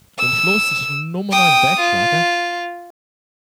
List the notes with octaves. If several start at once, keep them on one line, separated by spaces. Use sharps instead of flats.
E6
G5 D#6
F4